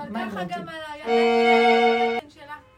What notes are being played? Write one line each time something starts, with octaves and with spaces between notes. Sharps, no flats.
A#3 F#5